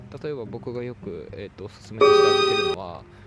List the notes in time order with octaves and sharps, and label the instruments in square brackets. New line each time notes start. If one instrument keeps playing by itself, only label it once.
[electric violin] G4 D#6 [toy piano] G#4